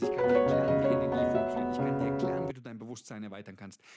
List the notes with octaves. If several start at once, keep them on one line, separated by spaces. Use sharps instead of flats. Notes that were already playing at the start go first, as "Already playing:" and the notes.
F#3 G#4
B4
B3
B4
C#5
C#3
D#5
C#3 D#5
C#5
F#3
B3
D#5
F#3 E5
B3
C#3
C#3
F#3